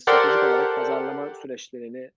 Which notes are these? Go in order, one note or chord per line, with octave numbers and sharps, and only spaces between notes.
G4 A4 A#4 C5 D5 F#5